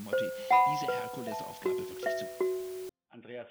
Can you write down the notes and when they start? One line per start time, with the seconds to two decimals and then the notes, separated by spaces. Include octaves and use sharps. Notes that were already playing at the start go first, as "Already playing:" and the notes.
0.13 C5
0.51 F#5 B5
0.88 B4
1.27 E5 A5
1.66 F#4
2.03 B4 E5
2.41 F#4